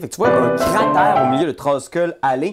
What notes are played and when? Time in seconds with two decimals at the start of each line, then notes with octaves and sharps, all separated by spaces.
0.24 C3 E3 G3 B3 B4 D5
0.42 B4 D5
0.60 C5 E5
0.79 D3 A3 D4 C5
0.97 D5 F#5
1.15 E5 G5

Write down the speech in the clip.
Fait que tu vois un cratère au milieu de Trollskull aller.